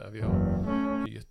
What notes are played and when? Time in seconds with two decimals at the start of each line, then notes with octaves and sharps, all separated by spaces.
0.21 F#1 E2
0.66 A3 C#4